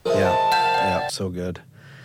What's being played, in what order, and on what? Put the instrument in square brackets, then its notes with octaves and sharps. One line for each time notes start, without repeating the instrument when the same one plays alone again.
[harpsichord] F3 G#3 [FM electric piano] A#4 E5
[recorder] A5
[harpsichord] F5 [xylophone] F#5 G6 E7
[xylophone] D5 G5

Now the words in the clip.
Yeah. Yeah. So good.